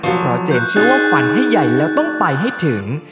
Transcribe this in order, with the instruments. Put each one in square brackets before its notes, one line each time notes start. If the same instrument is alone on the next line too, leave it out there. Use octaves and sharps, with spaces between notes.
[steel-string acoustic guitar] F3 F#3 [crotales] C#6
[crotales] F#6 G6
[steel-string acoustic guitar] D#4 F#4 G#4 [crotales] F#6 A6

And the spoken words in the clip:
เพราะเจนเชื่อว่าฝันให้ใหญ่แล้วต้องไปให้ถึง